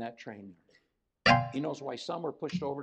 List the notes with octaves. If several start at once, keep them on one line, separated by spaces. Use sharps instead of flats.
D5 E5 F5 G5 G#5 C6